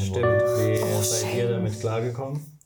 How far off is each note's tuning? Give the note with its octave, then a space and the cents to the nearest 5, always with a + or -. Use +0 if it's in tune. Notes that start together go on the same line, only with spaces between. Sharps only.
F#4 +0 D5 +0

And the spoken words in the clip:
stimmt. Wie seid ihr damit klargekommen?